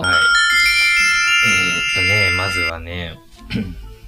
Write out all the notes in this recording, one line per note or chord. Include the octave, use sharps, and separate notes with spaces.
F6
E6
F6
A6
C7
D7
E7
E7
F7
E7
C7
C7
C7
C7
C7